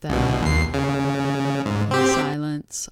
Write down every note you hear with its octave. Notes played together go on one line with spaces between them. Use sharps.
C2 B2
D#2 C7
C#3
G#2
C4 G4